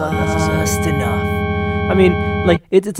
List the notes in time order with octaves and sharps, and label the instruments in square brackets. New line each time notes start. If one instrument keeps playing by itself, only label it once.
[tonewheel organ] E2 G2 G#3 G5 C#6